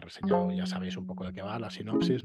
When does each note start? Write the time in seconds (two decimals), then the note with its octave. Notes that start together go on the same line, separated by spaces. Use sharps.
0.23 G3
0.31 F#3 G#4 C5 F5 A5
1.84 E3
1.91 F3 A3 C#4 E4 G#4
2.02 F3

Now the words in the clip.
reseñado, ya sabéis un poco de qué va la sinopsis,